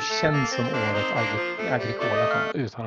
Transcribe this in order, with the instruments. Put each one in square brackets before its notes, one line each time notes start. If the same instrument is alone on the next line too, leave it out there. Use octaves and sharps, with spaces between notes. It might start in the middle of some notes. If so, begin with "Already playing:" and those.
Already playing: [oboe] A4
[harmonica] A3
A#3
C4
C4
[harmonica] A#3 D4 [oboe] C5
[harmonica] C4 D#4
A#3 D4
F3
A3
G3
[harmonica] C3 F3 A3 [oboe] D5
[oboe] D#5
F5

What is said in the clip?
känns som året Agri- Agricola kom utan